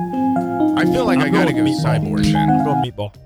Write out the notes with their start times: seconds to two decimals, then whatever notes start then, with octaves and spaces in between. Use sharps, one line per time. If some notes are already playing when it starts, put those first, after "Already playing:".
Already playing: F3 G#5
0.13 C4
0.36 F3 F5
0.60 D#4
0.83 F3
1.07 C4
1.31 F3
1.54 D#4
1.78 D#3
2.03 G#3
2.26 D#3
2.35 G#5
2.48 C4 F#5
2.60 F5